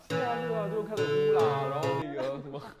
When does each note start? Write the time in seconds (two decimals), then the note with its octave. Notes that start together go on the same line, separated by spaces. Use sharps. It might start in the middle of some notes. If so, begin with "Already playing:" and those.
0.10 E3
0.97 D3
1.39 C#3
1.83 C#3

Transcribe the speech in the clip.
是啊，是啊，就开始乌啦，然后那个什么